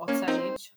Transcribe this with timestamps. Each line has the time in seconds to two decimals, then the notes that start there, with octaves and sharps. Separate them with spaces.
0.08 A#3 C#4 C#5
0.28 C4 D#4 A#4
0.38 C5